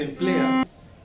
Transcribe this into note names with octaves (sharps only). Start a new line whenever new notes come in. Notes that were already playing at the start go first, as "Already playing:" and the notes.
C4